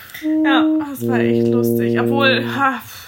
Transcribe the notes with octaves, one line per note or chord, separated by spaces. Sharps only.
D#4
A#2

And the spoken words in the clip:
Ja, das war echt lustig. Obwohl, ha,